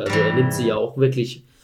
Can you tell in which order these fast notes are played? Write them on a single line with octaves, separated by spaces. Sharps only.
G#2 G3 E3